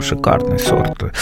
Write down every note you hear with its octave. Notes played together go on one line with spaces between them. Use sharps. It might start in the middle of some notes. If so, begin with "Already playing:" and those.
Already playing: C#3
B3
D#3 F#4 F#5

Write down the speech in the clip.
шикарный сорт,